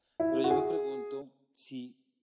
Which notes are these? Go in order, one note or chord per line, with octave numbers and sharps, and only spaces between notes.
E4
F#4
G#4